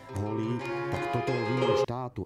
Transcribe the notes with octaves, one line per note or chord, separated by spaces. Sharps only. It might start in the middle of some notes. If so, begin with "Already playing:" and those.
Already playing: C4 E4
C3
C3
C3
C#3 C#4 F4
C#3
E3 F4 G#4
G3
C3 G#4 C5
F3
A#4
C3 G#4 C5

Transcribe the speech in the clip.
Holý, tak toto je vinou štátu.